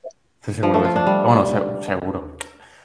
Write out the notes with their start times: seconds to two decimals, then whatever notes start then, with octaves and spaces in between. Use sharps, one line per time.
0.63 F3
0.74 A3
0.85 F4
0.96 D4
1.07 G3